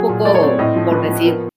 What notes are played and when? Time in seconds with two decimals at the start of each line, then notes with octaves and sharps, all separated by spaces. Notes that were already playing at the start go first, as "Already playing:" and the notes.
Already playing: F#3 G#4
0.09 A#2
0.25 A3 D5
0.34 C#5
0.42 C4 D5
0.59 A2 D#5
0.76 F3
0.92 F3 B4
1.09 F3
1.25 B3 A#4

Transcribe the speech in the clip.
poco, por decir,